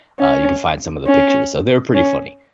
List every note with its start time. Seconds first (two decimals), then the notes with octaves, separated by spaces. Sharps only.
0.20 C#4
1.07 C#4
1.95 C#4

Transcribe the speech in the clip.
uh, you can find some of the pictures. So they were pretty funny.